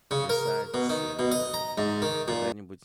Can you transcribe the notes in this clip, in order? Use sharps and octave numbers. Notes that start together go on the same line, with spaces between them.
C#3
A#4
B2
D#3
B2
D#5
A#5
G#2
D#3
A#2